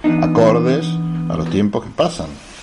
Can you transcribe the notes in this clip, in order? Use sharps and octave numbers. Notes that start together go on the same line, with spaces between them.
E3 B3 D4 D#4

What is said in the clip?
acordes a los tiempos que pasan.